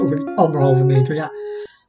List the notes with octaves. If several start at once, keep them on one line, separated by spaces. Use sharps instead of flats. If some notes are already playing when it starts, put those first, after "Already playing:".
Already playing: C#4
F4
F#4
G#4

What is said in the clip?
over die anderhalve meter. Ja.